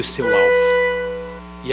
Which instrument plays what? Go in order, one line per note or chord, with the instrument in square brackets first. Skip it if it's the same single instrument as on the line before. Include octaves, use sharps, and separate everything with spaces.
[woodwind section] B4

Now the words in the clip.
o seu alvo. E